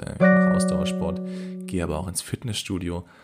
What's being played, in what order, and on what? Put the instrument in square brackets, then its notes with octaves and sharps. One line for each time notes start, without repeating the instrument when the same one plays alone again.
[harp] F#3 D5 F#6 A#6